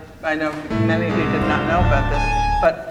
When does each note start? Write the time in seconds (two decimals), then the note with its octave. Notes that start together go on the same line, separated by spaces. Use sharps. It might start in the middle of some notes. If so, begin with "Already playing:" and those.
0.70 A2 G3 A3 E4
1.10 C2 G#3
1.41 F#2 F4 C5
1.76 D1 A1 D4 A5
2.14 G#5 A5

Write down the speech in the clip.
I know many of you did not know about this, but